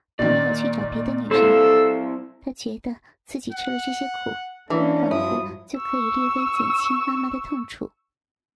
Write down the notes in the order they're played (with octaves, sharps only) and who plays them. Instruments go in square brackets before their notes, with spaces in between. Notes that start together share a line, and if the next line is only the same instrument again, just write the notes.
[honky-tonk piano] A#2 D#3 [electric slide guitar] D5
[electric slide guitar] C4 E4 [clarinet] A4 [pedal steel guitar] C5 F5
[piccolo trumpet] F#5
[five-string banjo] E3 [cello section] A#3 C#4 [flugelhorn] D4
[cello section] G2 F#3 [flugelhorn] F3 [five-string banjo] E4 [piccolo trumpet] D#6
[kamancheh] C#6 E6